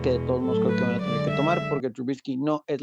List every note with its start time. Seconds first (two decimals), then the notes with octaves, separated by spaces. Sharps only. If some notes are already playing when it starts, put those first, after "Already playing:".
Already playing: E2 B2 G#3
0.43 A2 F#3 A3 A4
0.72 B4
1.02 F#2 D3 G#3 D5
1.31 E5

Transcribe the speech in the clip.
que de todos modos creo que van a tener que tomar, porque Trubisky no es